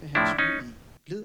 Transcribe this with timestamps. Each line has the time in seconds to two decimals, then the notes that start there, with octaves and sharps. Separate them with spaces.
0.15 A2 F3 A3 D4 E4
0.38 C#4 D#4